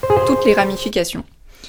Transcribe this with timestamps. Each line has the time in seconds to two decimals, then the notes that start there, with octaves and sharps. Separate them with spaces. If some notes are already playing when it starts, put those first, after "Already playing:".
0.03 C5
0.10 G#4
0.17 C5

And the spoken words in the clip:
toutes les ramifications,